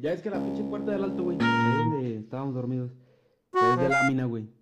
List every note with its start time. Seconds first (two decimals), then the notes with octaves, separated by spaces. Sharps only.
0.34 C#2
1.40 A#2 A#4
3.55 F#4
3.76 F3
3.90 F5